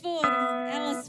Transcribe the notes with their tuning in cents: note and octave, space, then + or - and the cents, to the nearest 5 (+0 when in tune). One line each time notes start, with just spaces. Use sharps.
B3 +5 E5 +30 D#6 +0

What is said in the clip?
foram, elas